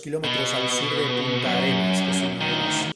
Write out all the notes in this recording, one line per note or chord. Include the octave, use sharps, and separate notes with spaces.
B2
F#2
D2 D#3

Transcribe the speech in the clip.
kilómetros al sur de Punta Arenas, que es una de las